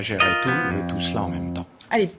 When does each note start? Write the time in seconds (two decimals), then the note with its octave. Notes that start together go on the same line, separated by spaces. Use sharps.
0.20 F4 A#4 D#5
0.47 F3 B3
0.71 F2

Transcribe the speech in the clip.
gérer tout, euh, tout cela en même temps. Allez,